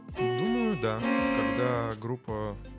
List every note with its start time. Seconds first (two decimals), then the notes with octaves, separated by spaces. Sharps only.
0.16 F#4
0.98 A#3 C4 C#4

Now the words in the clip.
Думаю, да. Когда группа